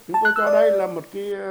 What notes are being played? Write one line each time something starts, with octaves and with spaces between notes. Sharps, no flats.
A5
F#6
E6
D5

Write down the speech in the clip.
chúng tôi cho đây là một cái